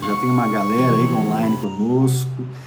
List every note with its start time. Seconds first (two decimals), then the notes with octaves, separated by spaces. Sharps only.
0.02 F5 F#5 C#6
0.78 C3 E3 F3 A#3 C#5